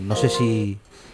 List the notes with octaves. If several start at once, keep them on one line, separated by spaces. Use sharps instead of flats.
C3 F3 A#3 D#5
F4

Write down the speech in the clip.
No sé si